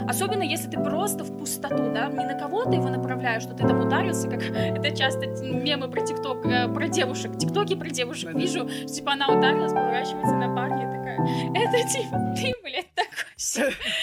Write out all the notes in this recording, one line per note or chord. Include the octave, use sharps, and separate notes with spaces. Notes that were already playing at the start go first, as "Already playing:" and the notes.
Already playing: A2 G3 B3 G5
F#5
D3 G3 B3 E5
D3 A3 C4 D5
F#5
B2 F#3 C4
A2 F#3 A3 C4
A2 F#3 A3 E5
C5
E3 B3 B4
A4
A2 G3 C4 E4
F#4
E3 B3
D3 A3 C4
D3 F#3 A3 A4
G5
C3 G3 C4 A5
G5
C3 E3 B3 A5
A5
G5
A2 F#3 C4 F#5